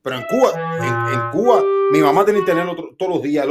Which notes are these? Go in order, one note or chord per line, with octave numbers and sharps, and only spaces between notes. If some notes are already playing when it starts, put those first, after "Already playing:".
E5
E3
A#2
G4
F#4